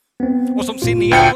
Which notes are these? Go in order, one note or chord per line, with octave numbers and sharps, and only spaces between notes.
B3 C4
G#1 A#2 F4
D2 G5 C#7